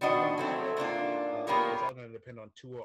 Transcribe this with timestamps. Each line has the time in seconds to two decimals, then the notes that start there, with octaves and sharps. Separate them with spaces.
0.01 D#3 F3 B3 D4 F#4 D#5
0.38 F#3 A3 C4
0.77 G#2 A#3 D4 F4
1.47 A#3 B3 F4 G4 A#4 C#5